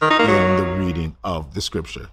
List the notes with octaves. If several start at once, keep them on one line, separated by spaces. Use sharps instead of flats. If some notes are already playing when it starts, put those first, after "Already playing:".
D#3
D#4
A#3
F#3